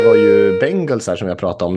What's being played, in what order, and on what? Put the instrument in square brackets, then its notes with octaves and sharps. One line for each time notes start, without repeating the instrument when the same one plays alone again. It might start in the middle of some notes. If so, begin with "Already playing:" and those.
Already playing: [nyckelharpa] A#4